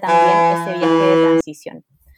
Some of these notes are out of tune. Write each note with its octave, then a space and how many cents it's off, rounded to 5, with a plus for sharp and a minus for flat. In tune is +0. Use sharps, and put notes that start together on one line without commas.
E3 +35
E3 -15